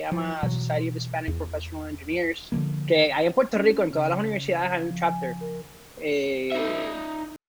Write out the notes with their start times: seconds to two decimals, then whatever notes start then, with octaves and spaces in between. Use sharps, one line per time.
0.12 F3
0.43 B2 E3 F#3
1.28 E2
2.52 D3 E3 F3 A#3
3.55 C#4
3.93 C#3
4.81 F3
5.04 G#5
5.41 A#4
6.51 D#4 E5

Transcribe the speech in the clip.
llama Society of Hispanic Professional Engineers, que hay en Puerto Rico, en todas las universidades hay un chapter. Eh,